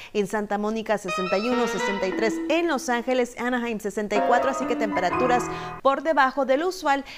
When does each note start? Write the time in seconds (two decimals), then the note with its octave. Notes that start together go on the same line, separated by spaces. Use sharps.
1.08 D#5
1.26 E6
1.52 A#3
1.80 B4
2.12 E4
4.15 C4 D#4 C#5 F5 A#5
4.38 E5 D#6
4.62 D4
4.92 B5 C7
5.10 D#1 E3 F#4 C6 D#6 D#7
5.38 E1